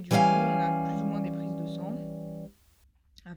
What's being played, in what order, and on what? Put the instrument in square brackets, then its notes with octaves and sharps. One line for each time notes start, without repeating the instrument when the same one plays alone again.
[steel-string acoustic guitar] E3 G3 C#4 D5 F5 G#5